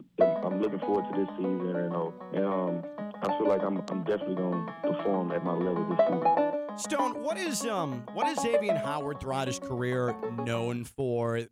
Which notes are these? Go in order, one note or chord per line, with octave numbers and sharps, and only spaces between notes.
B3 E5
G#3
D4
G#3
B3 G#5
G#3
D4
G#3
B3
F#3
D4
F#3
B3
F#3
D4
F#3
D4
D4
G#3
G#3
D4 A5
D4
G#3
G#3
A3
E3
D4
E3
A3
E3
D4
E3
G#3
E3
B3
E3
G#3
E3
E5
B3
F#5
E3 G#5
D4 A5
D4
G#3
G#3
D4 B5
D4
G#3
G#3
C#4
C#4
G#3
G#3
C#4 A5
C#4 G#5
G#3 D5
G#3 E5
C#4
C#4
F#3
F#3
C#4
C#4
F#3
F#3
A3 F#5
F#3 A4
C#4 G#4
F#3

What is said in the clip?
I'm I'm looking forward to this season, and you know, and um, I feel like I'm I'm definitely going to perform at my level this season. Stone, what is um what is Xavien Howard throughout his career known for?